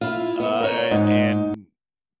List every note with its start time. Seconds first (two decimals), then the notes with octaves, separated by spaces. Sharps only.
0.01 E4 F4
0.40 B3
0.60 A#4 C#5
0.91 G#2 D#4